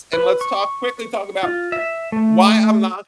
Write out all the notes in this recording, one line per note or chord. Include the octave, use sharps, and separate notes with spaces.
B4
C#6
F4
E5
A3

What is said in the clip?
And let's talk quickly talk about why I'm not